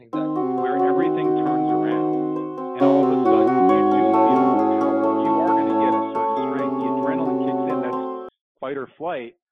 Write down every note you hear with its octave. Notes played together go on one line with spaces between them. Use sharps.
D#3 C4
F#4
C3
C4
C#3
F#4
C#3
D#3 C4
F#4
F#4
F#4
C5
C4
C5
C4
C#3 F#4
C3 C4
A2 F#4
C3 F#4
F#2
G#2 C#5
C#4
A2
A3
C3
C#4
G#2
A2 G#4
C#4
A3
A3
A3
C#5
C#5
A3
C3 G#4
C#4
A3
C#4
F#4
A3
C4
C4